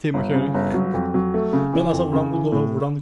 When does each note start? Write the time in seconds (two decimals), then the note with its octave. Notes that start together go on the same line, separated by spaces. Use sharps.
0.14 G1
0.34 C#3
0.54 G1
0.74 F#3
0.94 F2
1.14 F#3
1.34 A3
1.53 C#3
1.73 E3
1.92 F2
2.13 C#3
2.32 E3
2.52 A2